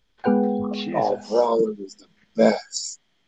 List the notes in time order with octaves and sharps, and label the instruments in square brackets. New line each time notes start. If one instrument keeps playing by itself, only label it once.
[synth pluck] G#3 B3 G#4 B4 F#5 G5